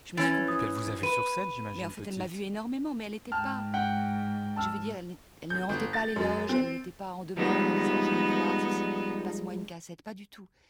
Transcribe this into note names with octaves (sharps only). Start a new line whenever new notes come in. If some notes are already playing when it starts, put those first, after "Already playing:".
E3 C#4 A6
D#6
B4 D#7
G#2 G5 A5 F6
F#5 G5
A5 E6 F6
G6
G1
A6
F#2
C4
F3 G3 G#3 B3 D#4 D#5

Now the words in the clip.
Je me suis complètement. Puis elle vous a vu sur scène, j'imagine. Mais en fait, elle m'a vu énormément, mais elle n'était pas. Je veux dire, elle, elle ne hantait pas les loges, elle n'était pas en demande en disant je veux revoir ceci, passe-moi une cassette, pas du tout.